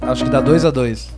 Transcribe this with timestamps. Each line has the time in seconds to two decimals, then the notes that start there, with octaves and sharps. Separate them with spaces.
0.01 B2 D#4
0.20 B2 D#4
0.38 B2 C#4
0.46 D#4